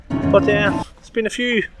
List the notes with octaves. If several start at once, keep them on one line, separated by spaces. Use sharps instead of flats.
C3 F3 A3 C#4 D#4
D#2 G#2 C#4
F4 C#5
C4 C#4
A2 F3 D4 D#4 G#5 A5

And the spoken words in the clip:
But yeah, it's been a few